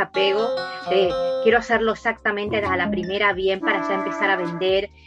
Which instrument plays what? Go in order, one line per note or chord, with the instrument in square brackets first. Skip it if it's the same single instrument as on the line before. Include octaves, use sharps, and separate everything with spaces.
[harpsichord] C#4
C4
F#4
F3
C4
[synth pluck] F2 B2 E4
F2 C#4
G#3
A6
[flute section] D4 E4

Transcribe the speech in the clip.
apego de quiero hacerlo exactamente a la primera bien para ya empezar a vender